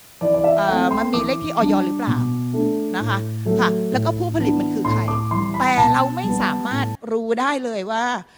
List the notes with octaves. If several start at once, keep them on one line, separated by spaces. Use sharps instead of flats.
E3 D5
D5
E5
A3 C4 G5
C6
E3 D6
G3 D4
B2
A3 D4
A2
F#3 A3
A2
E3 B3 D4
A2 C6
D6
E3 G3 C6
B5
B2 A5
G3 B3
A2